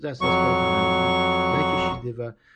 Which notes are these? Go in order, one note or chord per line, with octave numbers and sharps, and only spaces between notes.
F2 F#3 C#6